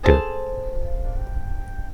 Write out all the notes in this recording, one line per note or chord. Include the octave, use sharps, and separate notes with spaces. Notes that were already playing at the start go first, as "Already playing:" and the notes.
G#4 A4 C5 A5